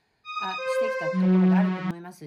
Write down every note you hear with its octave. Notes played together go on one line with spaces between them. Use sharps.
D#6
C5
F#3